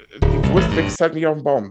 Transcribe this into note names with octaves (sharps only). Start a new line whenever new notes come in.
D1
C2
A1
G2